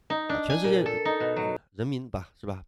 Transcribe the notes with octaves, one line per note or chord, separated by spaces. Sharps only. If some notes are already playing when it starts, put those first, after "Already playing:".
D#4
D4
G#5
A#2
A4
D#4
B2
F#3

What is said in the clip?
啊，全世界呃人民吧，是吧？